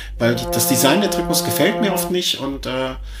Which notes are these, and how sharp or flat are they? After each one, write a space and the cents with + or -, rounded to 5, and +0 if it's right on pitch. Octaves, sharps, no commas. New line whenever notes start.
F3 -20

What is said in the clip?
Weil die, das Design der Trikots gefällt mir oft nicht und äh,